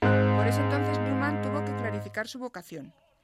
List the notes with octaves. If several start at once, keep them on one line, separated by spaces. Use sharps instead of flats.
G#2 C4 F#6